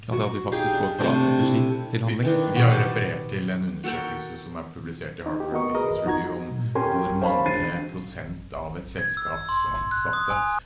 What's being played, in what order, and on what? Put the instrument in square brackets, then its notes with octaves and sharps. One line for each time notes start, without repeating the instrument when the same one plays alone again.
[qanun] F#4
D#4 G4 G#4 F5
D4
C3 A3 D4 C5
E4
D#3 E3 D4
F#4 G4 G5
B4 D#5 A5
F#4 A4 A#4 G5
[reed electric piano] D#4
G4
B3 F#4 A#4 D#5 C#6
G#4 A#4 B4 D#5
F3 D#4 F#4 A#5 G#6
[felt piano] C#4 G4 A#4 G5 G#5 C6
C5 C#5 F5 A5 B5
E1 D3 A6 C7 D#7
[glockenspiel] G#6
E6
C6
F#6
D#6
G#5